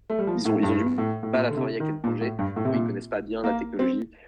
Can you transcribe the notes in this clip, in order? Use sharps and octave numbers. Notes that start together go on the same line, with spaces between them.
A3
G3
F3
A2
A2
G2
A2
A2
A#2
D3
C3
D#3
A#2
A2
G2
A2
C3
A#2
A#3
C4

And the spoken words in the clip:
ils ont, ils ont du mal à travailler avec les étrangers quand ils connaissent pas bien la technologie